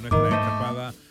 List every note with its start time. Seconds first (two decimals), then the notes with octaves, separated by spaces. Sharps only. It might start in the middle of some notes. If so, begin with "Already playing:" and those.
0.11 G#2 D#3 E3 A#3 D6
0.31 A3 C5 D#5